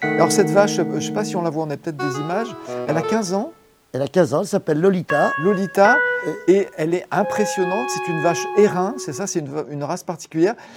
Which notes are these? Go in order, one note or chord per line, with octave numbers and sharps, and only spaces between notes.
D#3 A3 F#5 B6
F#4
G#4
F#4
E4
B2
A#2
A4
C#5
B4
C5 G#5
F#4